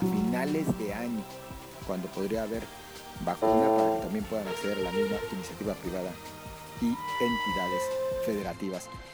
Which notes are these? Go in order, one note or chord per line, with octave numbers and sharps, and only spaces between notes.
F#3
A2
A#4
B5
C5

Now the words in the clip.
finales de año, cuando podría haber vacuna para que también puedan acceder a la misma iniciativa privada y entidades federativas.